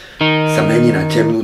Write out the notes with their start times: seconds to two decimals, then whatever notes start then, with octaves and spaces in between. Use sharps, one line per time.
0.21 D#3 D#4